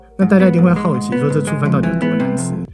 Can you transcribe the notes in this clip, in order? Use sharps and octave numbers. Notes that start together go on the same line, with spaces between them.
G#2
B3
G#2
G#3
G#2
B3
G#2
G#3
F2
E3
B3
C3
F2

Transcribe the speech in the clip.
那大家一定会好奇说这醋饭到底有多难吃。